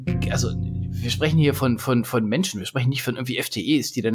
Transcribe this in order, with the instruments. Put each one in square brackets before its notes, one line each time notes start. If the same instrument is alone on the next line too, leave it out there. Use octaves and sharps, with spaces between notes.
[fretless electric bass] G1 F#2 B2 F3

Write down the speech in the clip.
also wir sprechen hier von, von, von Menschen, wir sprechen nicht von irgendwie FTEs, die dann